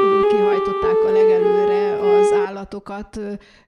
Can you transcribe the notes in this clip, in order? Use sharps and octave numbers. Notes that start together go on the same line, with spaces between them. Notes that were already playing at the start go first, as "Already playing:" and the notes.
Already playing: G4
G#4
G4
A4
A4
G#4
G#4